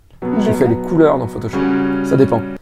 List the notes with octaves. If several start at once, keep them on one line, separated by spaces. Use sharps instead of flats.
B2 F#3 B3
C#3 G3 C#4 F#4